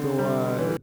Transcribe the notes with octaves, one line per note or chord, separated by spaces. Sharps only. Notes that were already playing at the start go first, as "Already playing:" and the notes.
Already playing: D3 C4
G3
E3